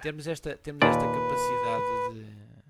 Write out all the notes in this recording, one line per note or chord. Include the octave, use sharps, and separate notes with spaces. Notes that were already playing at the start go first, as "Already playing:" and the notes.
D#2 A#2 B4 D5